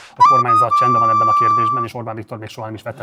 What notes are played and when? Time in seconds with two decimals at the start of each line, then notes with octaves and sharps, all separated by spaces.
0.20 B5
0.25 D6
0.48 D#6
0.71 D6